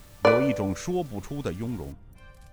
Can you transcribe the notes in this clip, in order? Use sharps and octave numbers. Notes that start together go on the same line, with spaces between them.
B4 D5